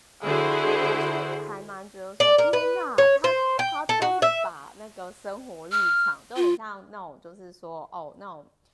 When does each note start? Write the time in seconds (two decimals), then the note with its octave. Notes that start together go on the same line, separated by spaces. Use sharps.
0.24 D3 E4 F#4 G#4 C5
2.20 D5
2.38 A#4
2.53 B4
2.98 C#5
3.24 C5
3.59 G5
3.89 A4
4.02 F#4
4.22 E5
5.72 F6
6.36 F4